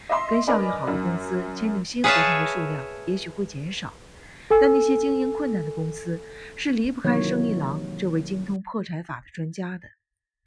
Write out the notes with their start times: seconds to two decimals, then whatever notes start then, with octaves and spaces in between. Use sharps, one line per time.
0.09 D#5 E5 C6
0.47 A#4 B4 D5 D#5 G#5 B5
0.87 F#2
2.04 G#4 B4 C#5 E5 F5 A5
4.50 A4 G#5 E6
7.04 C3 D#3 E3 F#3 A#3 C#5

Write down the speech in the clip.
跟效益好的公司签订新合同的数量也许会减少，但那些经营困难的公司是离不开生意郎这位精通破产法的专家的。